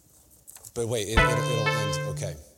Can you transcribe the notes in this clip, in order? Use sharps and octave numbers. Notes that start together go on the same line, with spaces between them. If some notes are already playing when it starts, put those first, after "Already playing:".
D3 A4 B4 C5 E5
A4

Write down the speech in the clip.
But wait, it, will it'll end okay.